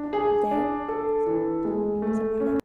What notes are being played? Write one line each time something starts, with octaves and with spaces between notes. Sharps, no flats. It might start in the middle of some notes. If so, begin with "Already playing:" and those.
Already playing: D4
G#4
D4
A4
E3
G#3
A3
C#4